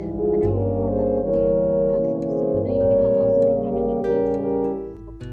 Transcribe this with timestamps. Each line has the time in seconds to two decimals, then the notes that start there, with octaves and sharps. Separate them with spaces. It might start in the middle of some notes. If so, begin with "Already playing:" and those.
Already playing: G#2 E3 G3
0.17 F4 G#4
0.52 G2 G3 A#3 C#4 G4 A#4
0.87 G#4 C5
1.22 E2 E3 G3 A#3 A#4 C#5
1.93 C3 E3 A#3 C#4
2.28 G#4 C5
2.63 A#2 G3 C4 A#4 C#5
3.33 C#3 G3 A#3
3.68 G4 A#4
4.03 C#3 G3 C#4 G4 A#4
4.39 G4 A#4